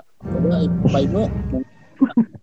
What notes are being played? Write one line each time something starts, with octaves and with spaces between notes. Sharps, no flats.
F1 A#1 E3 F3 G3 A#3
B1 F2 A#2 D3 E3 G3
C2 G#2 G#3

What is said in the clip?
coba Pak Ibnu